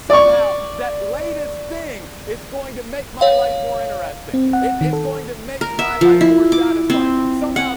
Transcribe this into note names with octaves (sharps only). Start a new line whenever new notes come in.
D5 C#6
C#5 F5
C4
F#5
D#3
A4
A#4
E5
F3
E4
D6
C4
F#5